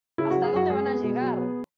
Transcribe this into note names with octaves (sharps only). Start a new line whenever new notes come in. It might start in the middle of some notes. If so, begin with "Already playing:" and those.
C#3 E4
F#4
F#3
G#4
F#2 F#4
G#3 G#4
B3
B2
F#3
B3